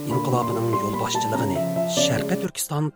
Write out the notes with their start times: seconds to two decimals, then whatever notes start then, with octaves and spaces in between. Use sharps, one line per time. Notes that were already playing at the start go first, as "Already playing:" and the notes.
Already playing: D3
0.11 A#2 B5
0.32 A#2
0.42 C6
0.52 G3
0.73 G3 C6
0.93 A#2 B5
1.14 G3 A5
1.34 C#3 A#5
1.55 F3 E5
1.76 F3 E5
1.97 C#3 D5
2.17 G#3